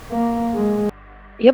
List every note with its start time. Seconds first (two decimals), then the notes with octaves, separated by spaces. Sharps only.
0.12 A#3
0.55 G#3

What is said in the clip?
Ja